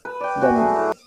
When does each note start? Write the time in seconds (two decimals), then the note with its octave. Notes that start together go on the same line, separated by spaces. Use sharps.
0.05 B4
0.21 D5 G5
0.41 F#4 F#5 G#5
0.55 A3 G#4 E5
0.76 A2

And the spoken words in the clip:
Dan